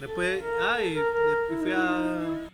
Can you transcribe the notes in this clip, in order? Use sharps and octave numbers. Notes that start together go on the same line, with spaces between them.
A4
A#4
A4
A#4
A#4
E4
D#4
E4
D#4
E4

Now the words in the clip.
Después, ah, y, y fui a.